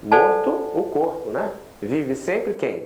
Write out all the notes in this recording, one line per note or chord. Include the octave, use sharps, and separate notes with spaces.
A4 C5 D5 F#5 G#5 A5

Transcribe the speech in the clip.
Morto o corpo, né? Vive sempre quem?